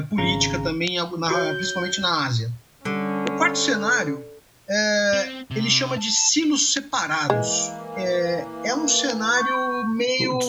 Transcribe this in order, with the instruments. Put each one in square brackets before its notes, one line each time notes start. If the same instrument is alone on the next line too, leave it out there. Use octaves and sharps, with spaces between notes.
[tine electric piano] G#1 C#3 A#5
[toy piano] F#4 C#5 [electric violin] G6
[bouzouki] D3 [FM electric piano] G3 [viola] C#4
[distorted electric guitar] C4
C3
A5
[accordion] E3 A#3 [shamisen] G#3
[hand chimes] C#6 G6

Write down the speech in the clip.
política também, na, principalmente na Ásia. O quarto cenário é, ele chama de silos separados. É, é, um cenário meio.